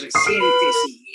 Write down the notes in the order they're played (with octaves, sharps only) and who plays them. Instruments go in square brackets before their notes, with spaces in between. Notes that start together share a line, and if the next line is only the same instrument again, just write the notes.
[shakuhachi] C#6 [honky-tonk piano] D#6 C7
[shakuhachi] A4 [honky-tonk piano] F6 D7
[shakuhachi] B4 [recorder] B5
[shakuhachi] A#4